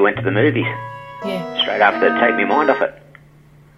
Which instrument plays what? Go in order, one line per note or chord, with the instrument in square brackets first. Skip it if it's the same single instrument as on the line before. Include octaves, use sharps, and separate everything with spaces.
[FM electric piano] A#2
[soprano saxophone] C#5 [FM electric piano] B5
[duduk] B3 [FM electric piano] A#4 [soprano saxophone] E5
[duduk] A#3 [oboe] D#4 [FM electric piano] E4
[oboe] D#4 [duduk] G#4 [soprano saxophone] A#5